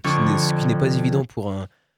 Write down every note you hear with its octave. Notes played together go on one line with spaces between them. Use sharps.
F2 D3 D4 C#6